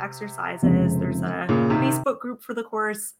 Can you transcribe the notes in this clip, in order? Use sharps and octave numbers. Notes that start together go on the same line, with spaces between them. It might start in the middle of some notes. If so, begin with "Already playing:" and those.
Already playing: C3
F1 F2 C#3 G#3
A#2 C#3
C3 D#3